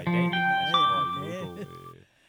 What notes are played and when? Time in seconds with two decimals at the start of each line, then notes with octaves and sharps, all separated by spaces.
0.07 F3
0.33 G5
0.74 D6